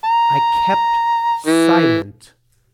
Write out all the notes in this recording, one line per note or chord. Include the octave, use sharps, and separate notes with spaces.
A#5
E3